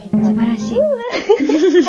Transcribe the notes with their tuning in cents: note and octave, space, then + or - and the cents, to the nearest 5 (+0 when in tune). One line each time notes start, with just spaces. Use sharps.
G#3 +40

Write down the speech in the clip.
素晴らしい。